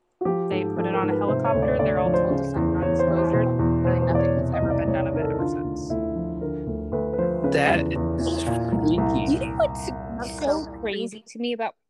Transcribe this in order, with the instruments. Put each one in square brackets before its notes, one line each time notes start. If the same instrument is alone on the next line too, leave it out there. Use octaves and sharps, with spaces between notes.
[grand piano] F#4
F3 G4
G#2 A4
F3 A4
A#4
G#2
B4
C3 C5
C#5
D2
D5
D2 D5
C#5
F3
C5
C#3
E2
E2 C#5
C5
E3
C5
B2 C5
E2
B2 C5
C5
E2 D5
C#5
C3
D#5
C2
D5
C2 C#5
D#3 A#4
A4
D3 F4
D2
D2 E4
F3
D3 A#4
D2
D2 B4
B4
F3 C5
C#3 B4
E2
E2
E3
A#2
C2
C2